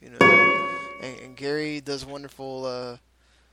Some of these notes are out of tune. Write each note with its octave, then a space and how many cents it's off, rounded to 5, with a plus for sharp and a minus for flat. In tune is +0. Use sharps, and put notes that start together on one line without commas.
C#5 +25